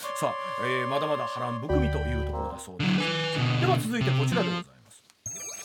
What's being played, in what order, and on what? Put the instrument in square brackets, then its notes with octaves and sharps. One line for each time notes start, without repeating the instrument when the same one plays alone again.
[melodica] C#5 D5 C6
[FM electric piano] D2 F#4 D5 [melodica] G5 B5
[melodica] A#3 C4
[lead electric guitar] D3 F#3
B4 G#5
B2 D3
C3
F3